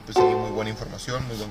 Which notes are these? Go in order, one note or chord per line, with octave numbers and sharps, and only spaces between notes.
F#4 A4 C5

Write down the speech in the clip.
pues sí, muy buena información, muy buen